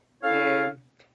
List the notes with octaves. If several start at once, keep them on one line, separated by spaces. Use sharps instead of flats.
C#4 E4 A4 C#5 F5